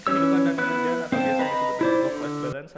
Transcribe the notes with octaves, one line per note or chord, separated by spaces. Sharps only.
E3 C#4 C#5 E6
B3 E4 B4 F#6
C4 C5 F5 G5 A5
B4 D#5 A#5 B5
E4 C5 D5
D3